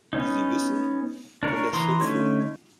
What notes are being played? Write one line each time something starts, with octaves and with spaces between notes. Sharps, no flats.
B3 C#4 D#4
D4 A#4 C#5
E3 A#5 C6 D#6
D3 A3 C#4 D#4 C#5